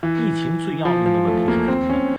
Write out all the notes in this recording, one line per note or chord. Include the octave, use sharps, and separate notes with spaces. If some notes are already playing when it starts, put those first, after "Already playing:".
E3
F3
F3
A3
A#3
C4
C#4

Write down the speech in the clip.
疫情最要命的问题是什么呢？